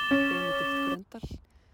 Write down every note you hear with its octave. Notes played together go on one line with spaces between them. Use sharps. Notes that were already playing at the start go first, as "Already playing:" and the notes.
Already playing: D6 A6 E7 G7
C#4